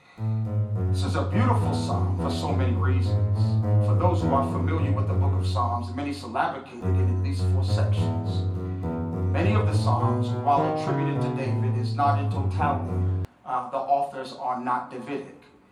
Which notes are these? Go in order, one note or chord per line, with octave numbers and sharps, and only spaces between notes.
A2
G#2
F#2
G#2
E2
F#2
E2
F#2
F#2
G#2
A2
G#2
F#2
E2
F#2
G#2
F#2
F#2
F#2
G#2
E2
F#2
F#2
E2
F#2
G#2
A2
B2
B2
D#3
C#3
B2
A2
G#2
F#2
E2
F#2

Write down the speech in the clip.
This is a beautiful psalm for so many reasons. For those who are familiar with the book of Psalms, many syllabicated in at least four sections. Many of the Psalms, while attributed to David, is not in totality, uh, the authors are not Davidic.